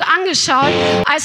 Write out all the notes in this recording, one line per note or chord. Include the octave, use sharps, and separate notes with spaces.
F2 G#2 F#3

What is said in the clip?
angeschaut, als